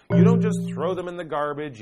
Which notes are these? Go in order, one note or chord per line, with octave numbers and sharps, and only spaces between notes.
A#2 F3